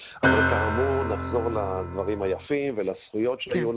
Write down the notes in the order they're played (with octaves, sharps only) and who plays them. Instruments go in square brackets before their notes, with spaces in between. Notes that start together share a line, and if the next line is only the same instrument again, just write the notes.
[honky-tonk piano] F1 C3 F#6 G6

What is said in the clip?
אבל כאמור, נחזור לדברים היפים ולזכויות שהיו כן.